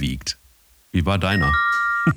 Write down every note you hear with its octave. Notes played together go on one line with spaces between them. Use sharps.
A#6
D6
F6